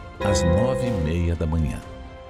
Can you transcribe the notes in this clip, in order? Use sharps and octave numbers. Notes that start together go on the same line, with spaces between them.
C2 C4 F4 B4 G#5 A#6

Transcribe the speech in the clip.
às nove e meia da manhã